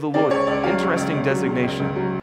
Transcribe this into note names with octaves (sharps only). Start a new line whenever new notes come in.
C#3 D5
C#2 C#5
C#2 D5
F#3 F5
C#3
C#2
C#2
F#3
C#3
C#2
C#2
F#3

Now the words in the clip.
the Lord. Interesting designation,